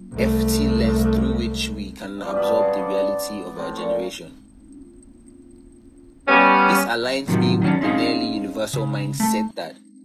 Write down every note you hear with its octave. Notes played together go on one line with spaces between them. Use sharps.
C2 A3
E3 F3 G3
G2 B3 A5 B5
C#3 A5
D5 D6
A2 C4
A#2 C#6
G3 B3 C#4
A2 C3 D#3 F3 F#3
D#3 F#3 C#4 D4
C4 C#4 D#4 G#4 F5
C#3
A3